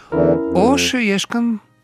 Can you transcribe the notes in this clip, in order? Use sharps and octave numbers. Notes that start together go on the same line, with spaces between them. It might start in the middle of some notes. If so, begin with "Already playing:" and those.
E2 D3 E3 C#4 E4 A#4
F2